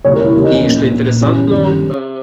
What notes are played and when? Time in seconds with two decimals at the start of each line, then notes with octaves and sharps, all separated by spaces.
0.04 E1 D#2 C#3 E3 C#5
0.14 A#4
0.23 E4
0.34 D#2 C#3 E3
0.44 D#4
0.53 C#4
0.63 B1 A#2 B3
0.92 A#1 A#2
1.21 G1 G2 E3 C#4
1.51 G1 G2 D#3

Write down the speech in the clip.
I što je interesantno,